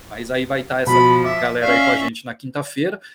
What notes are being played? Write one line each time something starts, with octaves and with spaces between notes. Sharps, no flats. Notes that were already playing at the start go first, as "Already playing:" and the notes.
B2 F3 B5
E5 D6
C#4 D5 E5 F5